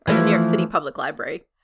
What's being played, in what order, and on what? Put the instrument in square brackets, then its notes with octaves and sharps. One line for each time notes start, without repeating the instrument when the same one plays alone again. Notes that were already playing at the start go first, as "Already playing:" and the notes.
[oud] E3 F3 A3